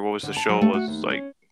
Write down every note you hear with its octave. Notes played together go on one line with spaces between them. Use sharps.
D3
A5
F#3
A3
F#4
D#2
C#4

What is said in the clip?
what was the show was like